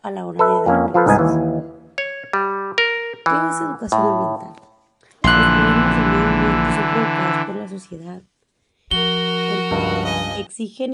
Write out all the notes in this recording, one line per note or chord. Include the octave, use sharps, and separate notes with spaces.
A4 B4 E5
F2 A#3 C#4
F3 F4 A4 B4
C2 G#2 B3 D#5 G#5
D#2 E3
C#5
G3
A#4
E3
A2
A#1 D3 E3 C6 F#6
F3 F#4 A#4 G7
C#2 G2
D#5 G#5